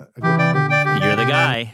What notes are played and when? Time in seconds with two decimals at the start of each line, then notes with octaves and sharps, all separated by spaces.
0.23 E3 G4
0.38 D5 G5
0.54 D3 G4
0.70 D5 G5
0.85 G4
1.01 D5 G5
1.16 C3 G4
1.32 D5 G5